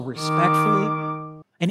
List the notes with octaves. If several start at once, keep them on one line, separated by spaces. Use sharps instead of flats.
D#3 D6